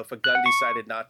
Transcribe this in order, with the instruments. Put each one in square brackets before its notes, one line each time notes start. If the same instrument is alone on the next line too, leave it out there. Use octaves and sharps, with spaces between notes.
[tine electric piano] F#6
F#5
C#6